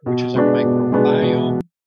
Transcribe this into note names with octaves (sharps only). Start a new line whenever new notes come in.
B2
G#3 B3 D4
B2
G#3 B3 D4
B2